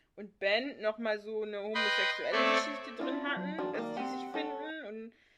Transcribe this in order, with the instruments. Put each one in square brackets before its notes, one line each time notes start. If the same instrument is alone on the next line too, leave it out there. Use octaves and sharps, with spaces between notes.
[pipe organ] B4 D#5 G5 B5 C6
A3 C4 A4 C#5 D5 E5
[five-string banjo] C4 D4 F4 [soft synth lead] E4
[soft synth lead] F#3
[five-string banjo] D#3 F3 D4 [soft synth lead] F#4
[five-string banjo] D#3 A#3 [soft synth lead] D5
[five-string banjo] C4 G4 [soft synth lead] F#5
[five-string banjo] C#4 A4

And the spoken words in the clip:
und Ben nochmal so eine homosexuelle Geschichte drin hatten, dass die sich finden und